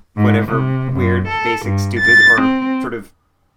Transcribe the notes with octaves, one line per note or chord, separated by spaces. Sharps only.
G#2
C3
F#2
A4
G2
A6
C4